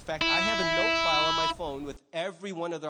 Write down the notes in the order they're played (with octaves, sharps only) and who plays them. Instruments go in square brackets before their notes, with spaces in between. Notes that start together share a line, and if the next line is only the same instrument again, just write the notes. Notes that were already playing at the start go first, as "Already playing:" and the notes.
[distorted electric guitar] E4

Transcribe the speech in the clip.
In fact, I have a note file on my phone with every one of their